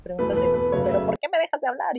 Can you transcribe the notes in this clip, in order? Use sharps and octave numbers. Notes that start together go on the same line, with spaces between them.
E2 B2 A3 B4
B4
B4
F#2 C#3 F#3 A3 C#5
E5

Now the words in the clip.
preguntas de, pero ¿por qué me dejas de hablar?